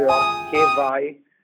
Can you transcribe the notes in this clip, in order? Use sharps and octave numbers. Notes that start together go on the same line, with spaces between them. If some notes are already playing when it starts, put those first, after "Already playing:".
Already playing: E5 G5
G#5 D#6
G5 D#6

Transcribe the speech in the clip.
York, que vai